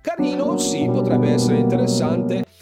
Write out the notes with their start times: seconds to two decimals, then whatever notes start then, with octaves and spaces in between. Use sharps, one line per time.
0.19 F#3 B3 D4
0.42 A#3 C#4
0.50 F#3
0.66 A#3
0.81 B2
0.88 G3
1.12 B2 B3
1.25 A#3
1.39 F#3 G3
1.52 A#3
1.75 F#3
2.06 B2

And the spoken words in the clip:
Carino, sì, potrebbe essere interessante.